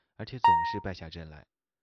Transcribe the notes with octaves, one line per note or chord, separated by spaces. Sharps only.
A#5